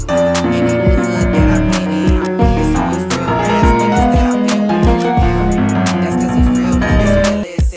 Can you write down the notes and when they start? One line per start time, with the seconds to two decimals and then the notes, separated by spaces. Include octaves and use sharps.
0.09 F2 D5
0.27 F2
0.44 A#2
0.62 A#2
0.80 F#3
0.97 A#2
1.15 F#2
1.33 D#3
1.50 F#2
1.68 F#2
1.86 D#3
2.04 F#3
2.21 F#3
2.39 A#3
2.57 D#3
2.75 F2
2.92 F#3
3.10 F1
3.28 A#1 A#4
3.39 G#4
3.45 G#3 A#4
3.63 A#2 A#4
3.81 G#3
3.92 F#5
3.98 B3 F5
4.16 B3
4.34 G#3
4.52 G#3
4.69 F3 G#5
4.87 A#3
5.04 A#3 F#5
5.22 F3
5.40 G#3
5.57 G#1
5.75 F#2
5.93 F3
6.11 B1
6.29 B1
6.46 B1
6.64 B1
6.81 D#2 D#5
6.99 G#3
7.06 D5
7.17 G#3